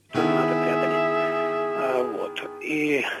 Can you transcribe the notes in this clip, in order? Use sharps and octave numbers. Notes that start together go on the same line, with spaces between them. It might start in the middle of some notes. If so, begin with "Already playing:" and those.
D#3 B3 E4 G#4 E5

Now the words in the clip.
Это надо преодолеть. А, вот. И